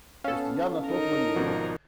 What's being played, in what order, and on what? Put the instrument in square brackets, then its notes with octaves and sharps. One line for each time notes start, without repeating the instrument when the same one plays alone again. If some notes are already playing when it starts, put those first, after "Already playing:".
[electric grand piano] B3 F5 [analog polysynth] C#4 A4
[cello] D#4 A#4
[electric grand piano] G#1 B2 F3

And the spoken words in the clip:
То есть я на тот момент,